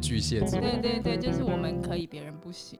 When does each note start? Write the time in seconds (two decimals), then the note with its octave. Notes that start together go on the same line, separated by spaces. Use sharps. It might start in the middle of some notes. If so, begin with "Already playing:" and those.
Already playing: D#2 D3
0.41 C2 F#3 G#3
0.46 B2
0.52 E3 F#3
0.63 G#3 A#3
0.73 A3 B3
0.84 A3 B3
1.05 E3 F#3
1.26 C#2 C3 E3 F#3
1.47 F3 G3